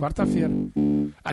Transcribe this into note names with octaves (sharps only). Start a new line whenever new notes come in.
G1
D2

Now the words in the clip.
Quarta-feira. Ah,